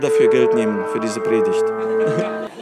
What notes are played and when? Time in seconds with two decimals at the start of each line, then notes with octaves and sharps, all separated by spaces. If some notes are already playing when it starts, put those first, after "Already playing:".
Already playing: D3
0.09 B3
0.24 A3
0.38 A3
0.52 D#4
0.66 A3
0.81 C4
0.96 D#4
1.10 A2
1.25 E3
1.39 A2
1.53 A2
1.67 A2
1.83 A2
1.98 D#4
2.12 D#4
2.26 B3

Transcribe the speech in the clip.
dafür Geld nehmen, für diese Predigt.